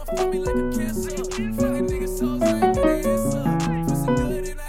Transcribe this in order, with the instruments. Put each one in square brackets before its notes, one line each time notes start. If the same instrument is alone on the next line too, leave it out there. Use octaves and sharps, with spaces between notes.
[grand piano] F#3 E5
F#4 F#5
F#3
B4
B2
A2
F#3
F#3
A2
B2 C#5
F#3
F#3
B2
A2 E4 E5
F#3 F#4 F#5
C#5
F#3 D#4 D#5
A2 C#5
C#3
E3
E3
C#3
B2 B4
F#3